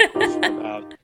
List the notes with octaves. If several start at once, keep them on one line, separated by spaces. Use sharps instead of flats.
D#4 F4 G4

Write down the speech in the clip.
a question about